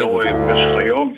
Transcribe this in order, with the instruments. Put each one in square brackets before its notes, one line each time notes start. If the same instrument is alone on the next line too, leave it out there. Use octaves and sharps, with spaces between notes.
[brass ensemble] D2 G2 [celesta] E4 F5